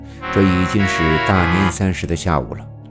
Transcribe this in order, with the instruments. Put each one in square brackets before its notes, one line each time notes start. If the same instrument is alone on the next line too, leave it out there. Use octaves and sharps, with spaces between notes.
[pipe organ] F#3 C4
E4 F#4 A#4 C#5 F5 B5
E2 E3 F3 G#4 B5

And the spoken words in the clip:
这已经是大年三十的下午了，